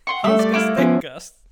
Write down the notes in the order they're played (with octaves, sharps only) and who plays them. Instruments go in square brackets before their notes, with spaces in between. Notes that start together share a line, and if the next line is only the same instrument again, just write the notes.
[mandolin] F#5 C6 C#6
[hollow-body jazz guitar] G3 A3 [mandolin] E5
[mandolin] D5
A#3 E4 D6
[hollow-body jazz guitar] F3 B3 C#4